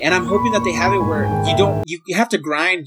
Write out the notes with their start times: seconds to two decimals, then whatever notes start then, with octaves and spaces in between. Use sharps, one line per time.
0.09 A#2 C#6
0.24 A#2 C#6
0.32 B5
0.40 A#2
0.55 A#2 C#6
0.69 A#2
0.77 B5
0.86 A#2
1.00 G#2 G#5
1.15 G#2
1.23 G5
1.31 D#3
1.45 G#2 E5
1.61 D#3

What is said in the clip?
And I'm hoping that they have it where you don't you, you have to grind,